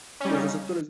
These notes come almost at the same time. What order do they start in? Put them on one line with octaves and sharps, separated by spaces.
C#4 G3 D#4 C#3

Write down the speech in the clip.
los receptores.